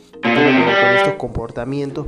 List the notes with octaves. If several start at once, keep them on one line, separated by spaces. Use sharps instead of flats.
A#2
D3
C3
E2
G3